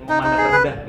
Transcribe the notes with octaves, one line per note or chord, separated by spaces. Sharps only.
D#4
D#4
G#4
B4